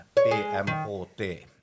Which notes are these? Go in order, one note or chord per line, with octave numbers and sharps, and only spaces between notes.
C#5
G#3
D#3